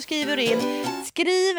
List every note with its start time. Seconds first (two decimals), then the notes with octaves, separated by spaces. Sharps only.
0.22 G3 A3
0.45 G#2 E3 F3 G3 D4 B4
0.59 B3 D4 G4 B4
0.83 D#2 C#4 F4 F#4 A5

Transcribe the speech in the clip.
skriver du in skriv